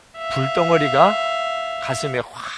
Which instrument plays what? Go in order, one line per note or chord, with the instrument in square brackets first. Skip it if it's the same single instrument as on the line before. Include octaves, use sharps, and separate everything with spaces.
[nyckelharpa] E5 F5